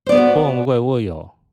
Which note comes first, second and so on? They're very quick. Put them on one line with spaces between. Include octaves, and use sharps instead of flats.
C5 D5 B3 G#4 F#4